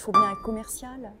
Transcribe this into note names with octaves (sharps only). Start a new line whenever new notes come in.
D6